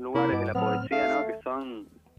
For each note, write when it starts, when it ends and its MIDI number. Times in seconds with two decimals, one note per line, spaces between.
0.14 0.31 48
0.14 0.31 58
0.14 0.40 64
0.32 0.53 43
0.32 0.47 47
0.32 0.53 86
0.55 0.87 45
0.55 0.79 54
0.55 0.77 59
0.55 0.87 60
0.55 0.87 89
0.92 1.35 57
0.92 1.22 63
0.92 1.22 77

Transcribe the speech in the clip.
lugares de la poesía, ¿no? Que son